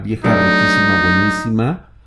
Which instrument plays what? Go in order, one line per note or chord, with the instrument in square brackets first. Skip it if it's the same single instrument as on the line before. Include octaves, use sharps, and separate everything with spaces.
[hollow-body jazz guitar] F#3 A3 D4 [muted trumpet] D#4